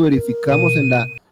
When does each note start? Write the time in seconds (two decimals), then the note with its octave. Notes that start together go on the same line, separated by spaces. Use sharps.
0.13 A#4
0.51 B2 D#7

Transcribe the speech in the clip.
verificamos en la,